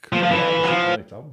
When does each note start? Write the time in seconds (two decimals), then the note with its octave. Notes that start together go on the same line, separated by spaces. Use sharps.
0.13 F3
0.23 F3
0.31 E3
0.63 F#3
0.68 F3